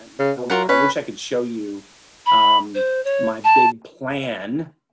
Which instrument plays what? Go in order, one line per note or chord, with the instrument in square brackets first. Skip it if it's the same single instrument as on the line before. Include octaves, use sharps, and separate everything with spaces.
[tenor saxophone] C#3
B2
[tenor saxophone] F#3 [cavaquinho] F4 A#4 F#5
[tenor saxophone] C#4 [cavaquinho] B4
[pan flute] B5
C5
C#5
A5